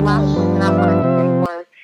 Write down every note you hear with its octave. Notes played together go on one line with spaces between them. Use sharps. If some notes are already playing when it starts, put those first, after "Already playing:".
Already playing: D2 D3 G3
G2 F3 B3 D4
E5
F5
E5
C3 F3 C4